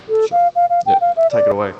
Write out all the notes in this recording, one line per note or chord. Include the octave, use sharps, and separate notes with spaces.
A4
F5
F5
F5
G5
F5
E5
D5